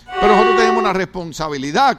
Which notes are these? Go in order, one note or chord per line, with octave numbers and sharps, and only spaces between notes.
F#4 G4 F#5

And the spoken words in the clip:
Pero nosotros tenemos una responsabilidad.